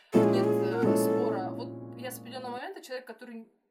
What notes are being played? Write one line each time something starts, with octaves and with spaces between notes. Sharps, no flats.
A#2 F3 G#3 C#4 E4 A4
G#4
G4
G#4
A#4
A#2 F3 G#3 C#4 E4 A4